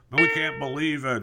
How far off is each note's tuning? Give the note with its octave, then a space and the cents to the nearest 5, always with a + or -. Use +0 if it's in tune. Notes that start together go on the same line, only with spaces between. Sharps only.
A#4 -45